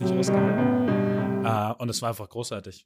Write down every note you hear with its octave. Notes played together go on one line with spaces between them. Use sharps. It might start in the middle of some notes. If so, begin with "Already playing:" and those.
Already playing: A2 C3 F#3
B2 D#3 G3
A2 C3
A2 C3
F#2 A2 B3
G2 B2 G3
A2 C3